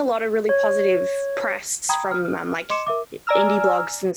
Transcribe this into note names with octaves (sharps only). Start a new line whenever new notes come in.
C#5
G5 A#5 B5 D#6 G#6
F6
D#5 C6 D6 C#7 E7
A#4 E5 D6
D5 G#5 A#5 E6 F6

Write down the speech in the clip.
a lot of really positive press from um, like indie blogs and